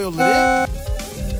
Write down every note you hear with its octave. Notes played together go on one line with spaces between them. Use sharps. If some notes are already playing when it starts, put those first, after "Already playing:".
C4 F#5